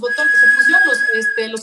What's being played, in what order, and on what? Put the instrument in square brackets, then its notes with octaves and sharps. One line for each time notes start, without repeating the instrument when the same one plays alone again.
[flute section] G#6